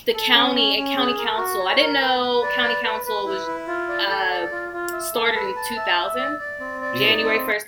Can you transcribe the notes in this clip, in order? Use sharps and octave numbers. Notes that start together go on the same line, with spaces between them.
A4
C#4
C#4
C#4
G#4
A#4
F#4
C#5
A#4
B4
B4
D5
B4
B4
B4
E4
E4
F4
D5
A4
D5
F4
F4
E5
A4
B4
A5
E5
E5
D5
D5
C4
D5
D#4
C4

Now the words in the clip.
the county and county council. I didn't know county council was uh, started in 2000, Yeah. January 1st,